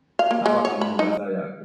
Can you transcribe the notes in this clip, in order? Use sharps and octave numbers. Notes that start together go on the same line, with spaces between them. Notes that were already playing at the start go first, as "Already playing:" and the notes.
F5
A#3
G#3
C#5
B5
D#4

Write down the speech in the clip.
Kenapa kamu nyembah saya?